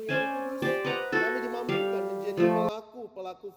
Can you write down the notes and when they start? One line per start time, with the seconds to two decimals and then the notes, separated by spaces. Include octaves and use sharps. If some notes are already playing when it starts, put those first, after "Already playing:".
0.09 C#4 C5 D5 G#5
0.62 G4 C5 D5
0.85 B4 D#5 F#5 A#5
1.12 E4 F#4 A4
1.69 G3 F5
2.37 F3 A3